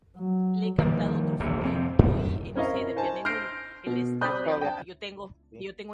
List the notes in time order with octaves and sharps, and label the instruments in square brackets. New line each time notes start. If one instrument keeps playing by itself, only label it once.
[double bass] F#3
[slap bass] D#3 F3 G3 A#3
D1 A#1 E2
F2 C3 C4
F#2
[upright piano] C4 C#4 E4 A#4 D#5 F5
C5 G#5 A5
C6 F6 G6 A#6 C7 D7
B2
C4 D5 B5 D#6 F#6 G6
G5 A5